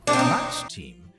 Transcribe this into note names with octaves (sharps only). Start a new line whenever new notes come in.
D4
C4
D#4